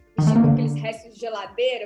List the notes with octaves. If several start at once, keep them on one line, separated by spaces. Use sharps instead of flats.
D#3
A3
A#3
D3